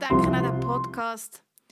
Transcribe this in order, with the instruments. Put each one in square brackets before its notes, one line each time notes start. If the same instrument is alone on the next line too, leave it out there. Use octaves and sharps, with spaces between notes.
[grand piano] C2 C3 F3 C6